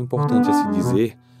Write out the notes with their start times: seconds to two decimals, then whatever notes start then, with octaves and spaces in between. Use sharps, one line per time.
0.16 D3
0.28 B3
0.44 D4
0.64 G#3
0.83 B2